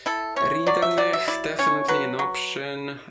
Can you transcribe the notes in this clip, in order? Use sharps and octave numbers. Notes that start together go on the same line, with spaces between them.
E4 A4
C#4 C#5
F#3 D5
E5
F#3 D5
E5
E4 D5
C#4 C#5
F#3 B4
F#3